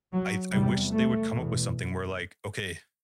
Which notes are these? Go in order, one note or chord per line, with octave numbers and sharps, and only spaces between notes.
F#3
E2 C3 G3
A3
E2 B2